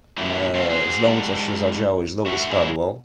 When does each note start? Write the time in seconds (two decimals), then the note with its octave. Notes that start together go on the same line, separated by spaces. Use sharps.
0.18 A#2 F#3 A3 B3 E4 G4
0.55 A3 B3 C4 F4
0.70 F#4 G#4 C5
1.04 G#3 D#4 G4 A4 D5 F#5
2.26 F#4 A4 E5 F#5
2.50 F#3 D#4 E4 G#4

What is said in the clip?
E, znowu coś się zadziało i znowu spadło.